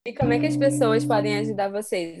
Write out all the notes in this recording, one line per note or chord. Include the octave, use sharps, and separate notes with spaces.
C3 A#3 D4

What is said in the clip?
E como é que as pessoas podem ajudar vocês?